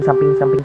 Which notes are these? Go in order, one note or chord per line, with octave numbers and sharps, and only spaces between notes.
G4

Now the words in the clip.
samping samping